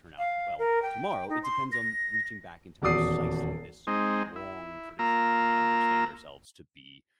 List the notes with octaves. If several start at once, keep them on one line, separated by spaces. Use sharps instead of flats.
F5
A#4
G5
D#4
C6
A#6
D#1 E2 F#4 D5 D#6 C7
G#3 C4 D#4
E4
A#3 F4 A#5 E6